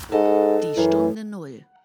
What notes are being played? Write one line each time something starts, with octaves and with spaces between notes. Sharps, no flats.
G#2 A4 D#5
F#2 E3